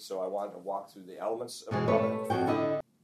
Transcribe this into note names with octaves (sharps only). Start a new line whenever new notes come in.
B2 E3 G#3
A3 G4 A4 B4 C#5
F2 F3 F#4 G5
D3 E4 D#5